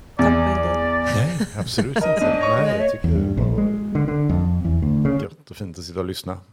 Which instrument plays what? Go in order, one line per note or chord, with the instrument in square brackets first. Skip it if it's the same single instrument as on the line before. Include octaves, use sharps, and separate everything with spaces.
[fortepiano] E2 [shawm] D5
[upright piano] D#4 A#4 [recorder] D#5
[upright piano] G#2 D4
C#5 C#6
[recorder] C#5
[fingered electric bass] E2
G2
A#1
G#3
D3
D3
F2
E2
D2
C#3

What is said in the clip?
Tappar jag dig nu? Nej, absolut inte. Nej, Nej. jag tycker det bara var gött och fint att sitta och lyssna.